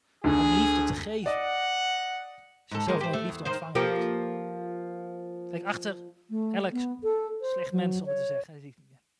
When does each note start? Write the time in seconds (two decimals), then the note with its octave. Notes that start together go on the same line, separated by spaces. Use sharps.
0.24 D2 D3 G#4
1.26 D5 D#5 F#5
2.71 G#2 A4
2.88 D#3 G#3 A#3
3.01 G4 C5
3.13 A3
3.29 E2
3.45 D#3 C5
3.75 F3 A#3 G4
6.30 A3
6.72 B3
7.03 A4
7.41 C5
7.72 F#3
8.06 C#5